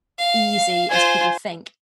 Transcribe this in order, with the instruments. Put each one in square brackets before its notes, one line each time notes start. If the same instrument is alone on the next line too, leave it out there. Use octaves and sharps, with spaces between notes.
[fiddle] F5
[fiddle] F4 C5 [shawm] G#5